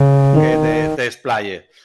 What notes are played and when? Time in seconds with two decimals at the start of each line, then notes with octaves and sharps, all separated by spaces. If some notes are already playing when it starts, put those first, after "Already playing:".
Already playing: C#3
0.36 D#3